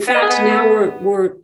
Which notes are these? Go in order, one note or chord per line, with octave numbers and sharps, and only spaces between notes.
B3
D#5
G#4
B3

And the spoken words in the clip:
fact, now we're we're